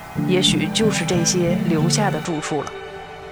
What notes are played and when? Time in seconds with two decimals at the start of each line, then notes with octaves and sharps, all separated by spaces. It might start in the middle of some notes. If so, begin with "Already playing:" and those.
0.15 D3 F3 A3 D4
0.47 C3 F3 G#3
0.81 D#3 G3 C4
1.14 C3 D#3 G#3
1.46 D#3 F#3 A3
1.78 D3 F3 A#3